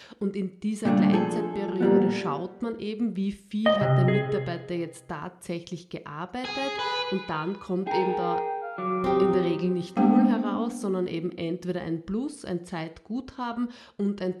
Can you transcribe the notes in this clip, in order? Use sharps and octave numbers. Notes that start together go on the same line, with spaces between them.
A#2 G3 A3 D4
F3 G#4 A4
A#2 G3 B3
D#5
C3
G#4
G#4
B4
G#4 A#4 G5
F5
F#3 D6
C4 D#4 G4
G#3 A#3 B3 D4 C5 G5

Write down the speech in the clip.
Und in dieser Gleitzeitperiode schaut man eben, wie viel hat der Mitarbeiter jetzt tatsächlich gearbeitet. Und dann kommt eben da in der Regel nicht Null heraus, sondern eben entweder ein Plus, ein Zeitguthaben und ein